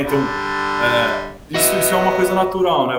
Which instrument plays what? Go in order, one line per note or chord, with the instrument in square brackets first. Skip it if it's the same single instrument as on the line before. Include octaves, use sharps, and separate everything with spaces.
[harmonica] D3 G3
[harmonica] B3 [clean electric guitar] F#4 D#5 E5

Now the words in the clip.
Então é, isso, isso é uma coisa natural, né?